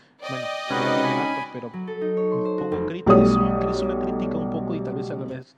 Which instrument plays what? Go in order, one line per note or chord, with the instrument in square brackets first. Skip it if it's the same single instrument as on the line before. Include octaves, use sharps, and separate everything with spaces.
[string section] D5 D#5 G5
[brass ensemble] C3 G#3 F#4 [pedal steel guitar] C#4 D#4 [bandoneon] B4
[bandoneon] G#5 B5
[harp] F#3
A4
D#4
C#5
C6
C5
F#4
F1
[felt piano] B1 G3 A3 C#5 D#6